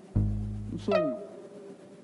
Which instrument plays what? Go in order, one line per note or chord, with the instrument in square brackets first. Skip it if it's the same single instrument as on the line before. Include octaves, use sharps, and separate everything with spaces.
[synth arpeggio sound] G#1 [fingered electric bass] G#2
[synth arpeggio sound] D#5 E5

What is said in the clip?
un sueño.